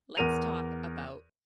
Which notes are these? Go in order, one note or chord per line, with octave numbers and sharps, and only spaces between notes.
E2 A#4 D#7 F7